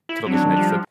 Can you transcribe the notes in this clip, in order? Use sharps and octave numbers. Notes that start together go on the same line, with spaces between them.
E4
F#3 C4 D4
D#3
F3 G3